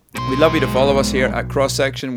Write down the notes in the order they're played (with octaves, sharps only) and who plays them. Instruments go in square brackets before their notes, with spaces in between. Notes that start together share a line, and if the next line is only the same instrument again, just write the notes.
[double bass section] B1 [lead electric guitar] G#2 C6